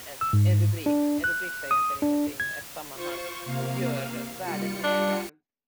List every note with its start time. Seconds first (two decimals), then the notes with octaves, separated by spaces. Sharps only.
0.21 E6
0.33 G#2
0.86 D4
1.24 F#6
1.71 D#6
2.02 D4
2.40 G#6
2.94 F4 C5 C#6
3.45 C3 A#3 F5
4.42 G3 F4 C#7
4.84 D4